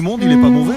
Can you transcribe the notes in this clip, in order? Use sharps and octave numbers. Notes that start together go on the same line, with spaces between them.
B3